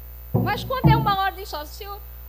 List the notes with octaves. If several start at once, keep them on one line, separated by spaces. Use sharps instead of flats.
A#2 F#3 B3
C#2 C#3 E3 A3